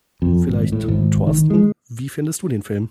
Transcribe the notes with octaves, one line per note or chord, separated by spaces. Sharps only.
F2
G#1
A2
G#1
D#3
G#3